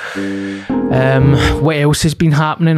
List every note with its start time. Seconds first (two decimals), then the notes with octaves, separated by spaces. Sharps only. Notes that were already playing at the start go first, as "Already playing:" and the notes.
0.16 G2
0.69 E1 C4 G#4 A#4
1.21 E2 D3 E3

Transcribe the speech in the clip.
Um, what else has been happening?